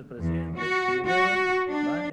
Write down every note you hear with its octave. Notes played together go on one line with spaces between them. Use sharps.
E2
F#4
F#4
D4